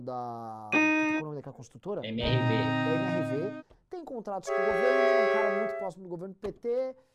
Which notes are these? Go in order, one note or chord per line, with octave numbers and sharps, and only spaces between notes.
D#4 D#7
A#2 D3 C4 D#4 A#5
G4 G#4 C#5 E5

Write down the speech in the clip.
da. Puta, qual é o nome daquela construtora? MRV. Da MRV. Tem contratos com o governo, era um cara muito próximo do governo PT